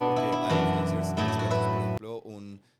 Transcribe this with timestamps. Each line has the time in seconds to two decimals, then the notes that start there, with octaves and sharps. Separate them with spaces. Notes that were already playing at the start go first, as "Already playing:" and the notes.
Already playing: B2 B3 D4 F#4
0.16 E4
0.32 E4
0.49 F#2 E3 D4 F#4
1.17 A2 F#3 A3 E4
1.28 F#4
1.39 F#4
1.51 B4 E5